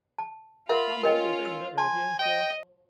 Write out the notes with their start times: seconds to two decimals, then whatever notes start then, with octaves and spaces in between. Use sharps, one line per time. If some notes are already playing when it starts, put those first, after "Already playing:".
0.18 A5
0.69 F4 A#4 E5 F#5 B5
1.03 C#4 A#4 D#5 G5
1.45 E6
1.78 G#5 A5 C6
2.19 D#5 G5